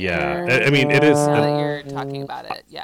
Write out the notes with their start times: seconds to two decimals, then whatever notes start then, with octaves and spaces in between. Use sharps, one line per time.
0.13 F3
0.71 D3
1.85 C#3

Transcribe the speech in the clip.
Yeah, I, I mean, it is Now an that you're talking about it, yes.